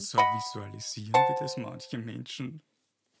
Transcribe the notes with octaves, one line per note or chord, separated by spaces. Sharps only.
D#5 F#5 B5
C5 F#5 A5